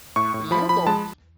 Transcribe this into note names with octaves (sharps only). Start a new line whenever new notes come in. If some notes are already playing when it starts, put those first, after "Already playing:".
A2 C#6
A2
F3 B5
F3 B5
G#3 A5